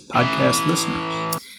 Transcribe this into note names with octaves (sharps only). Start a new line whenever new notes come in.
A2 E3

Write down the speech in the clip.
podcast listeners?